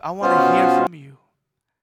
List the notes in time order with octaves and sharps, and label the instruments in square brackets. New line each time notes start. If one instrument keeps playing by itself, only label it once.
[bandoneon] B2 B3 C#4 F4 C5